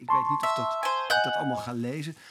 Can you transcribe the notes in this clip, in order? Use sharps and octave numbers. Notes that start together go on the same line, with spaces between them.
A5 C6 C#6
E5
C5 G#5
D#5 F#5 G#5 F#6 G6